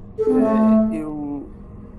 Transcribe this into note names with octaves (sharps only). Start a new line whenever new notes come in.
A4
C4
A3